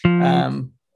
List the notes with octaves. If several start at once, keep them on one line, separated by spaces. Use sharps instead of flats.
F3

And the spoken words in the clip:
Um,